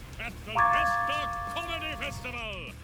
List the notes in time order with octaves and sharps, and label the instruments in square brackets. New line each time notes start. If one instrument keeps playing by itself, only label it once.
[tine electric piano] F5 A#5 C#6 D6 G#6 A6